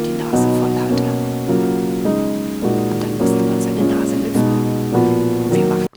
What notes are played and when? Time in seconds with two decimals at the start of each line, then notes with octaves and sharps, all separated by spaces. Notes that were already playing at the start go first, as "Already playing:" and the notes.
Already playing: D#3 A#3 F4
0.33 B2 F#3 B3 D#4
0.89 B2 A#3 C#4
1.47 C#3 F#3 A#3 F4
2.05 C#3 G#3 D#4
2.62 A#2 G#3 D#4 F#4
3.20 A#2 F#3 A#3 C#4
3.77 A#2 G#3 C#4 F4
4.35 B2 G#3 D#4
4.92 A#2 F3 B3 F#4
5.49 D#3 F#3 A#3